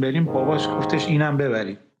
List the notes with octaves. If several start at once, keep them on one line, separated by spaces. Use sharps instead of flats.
D#2 G#2 D#3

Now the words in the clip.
بریم باباش گفتش اینم ببریم.